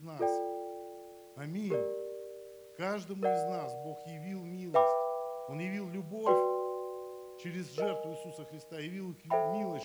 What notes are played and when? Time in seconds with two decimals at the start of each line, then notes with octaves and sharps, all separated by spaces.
0.19 F4 A4 D5 G5
1.70 G4 A#4 D5
3.23 A#4 D5 F#5
4.74 B4 E5 G5 B5 D6
6.26 F#4 B4 D5 G5 C6
7.78 A#4 D#5 G#5
9.30 A4 C5 E5 G5 B5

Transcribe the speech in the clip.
нас. Аминь. Каждому из нас Бог явил милость. Он явил любовь через жертву Иисуса Христа, явил милость,